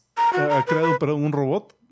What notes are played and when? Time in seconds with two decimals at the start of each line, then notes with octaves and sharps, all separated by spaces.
0.17 A#5
0.33 F#4
0.49 A#5
0.67 B4
0.82 B4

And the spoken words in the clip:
ha creado perdón, un robot